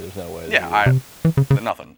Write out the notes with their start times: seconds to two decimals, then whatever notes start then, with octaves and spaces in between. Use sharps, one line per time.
0.86 C3
1.25 E3
1.37 C#3
1.51 C#3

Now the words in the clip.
There's no way. that yeah, he I, nothing.